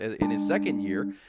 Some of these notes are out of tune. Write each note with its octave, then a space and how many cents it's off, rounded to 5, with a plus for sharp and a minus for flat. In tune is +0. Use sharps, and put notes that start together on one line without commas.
G#3 -45 D4 +10